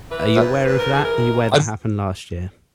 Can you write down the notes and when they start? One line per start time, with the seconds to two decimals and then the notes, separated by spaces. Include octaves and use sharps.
0.12 E3 B4
0.38 G#2
0.64 G#2 B4
0.78 A#4
0.91 E3 G#4
1.05 A#4
1.17 D#3